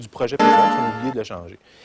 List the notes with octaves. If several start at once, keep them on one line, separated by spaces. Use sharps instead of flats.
G#3 A#3 D4 A4
F5 A5